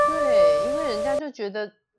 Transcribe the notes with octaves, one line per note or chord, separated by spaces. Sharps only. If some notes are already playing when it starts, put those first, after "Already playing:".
Already playing: D5